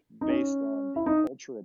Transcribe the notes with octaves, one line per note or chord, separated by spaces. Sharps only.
D#4
C#4
E4
D#4